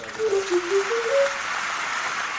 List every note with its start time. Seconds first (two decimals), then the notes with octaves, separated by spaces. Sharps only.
0.19 A4
0.30 G4
0.50 F4
0.70 G4
0.90 A#4
1.04 A#4
1.10 C#5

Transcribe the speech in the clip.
la cucaracha.